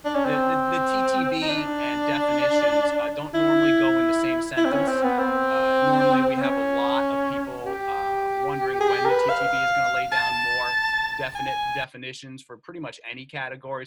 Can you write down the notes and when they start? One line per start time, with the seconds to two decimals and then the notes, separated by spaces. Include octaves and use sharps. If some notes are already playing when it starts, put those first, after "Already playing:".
0.05 D4
0.15 C#4
0.25 C4
1.41 D#4
1.49 D4
3.34 E4
4.57 E4
4.65 C4
4.72 C#4
4.88 C4
5.03 B3
5.19 C4
6.37 C4
6.42 C#4
7.65 G4
8.80 G#4
8.89 G4
9.05 A#4
9.09 B4
9.30 F5
10.12 A5
11.35 G#5